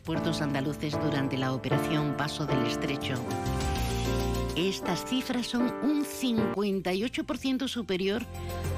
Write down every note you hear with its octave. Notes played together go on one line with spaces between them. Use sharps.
A2 E3 A3 D4
A2 E3 A3 D4
D3 A3 D4 F4 A4
D3 A3 D4 F4 A4
G3 C4 F4
G3 C4 F4
G3 D4 A4
G3 D4 A4
A#2 G3 A#3 D4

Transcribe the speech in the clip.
puertos andaluces durante la operación Paso del Estrecho. Estas cifras son un 58% superior